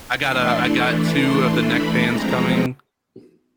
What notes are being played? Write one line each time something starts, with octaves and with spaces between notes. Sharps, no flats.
E3 A3 D4 C6
C6
B5
F3 G#3 C4 A#5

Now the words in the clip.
I got a, Um, I got two of the neck fans coming.